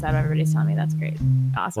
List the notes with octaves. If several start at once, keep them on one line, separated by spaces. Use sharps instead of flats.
C3
D#3
C3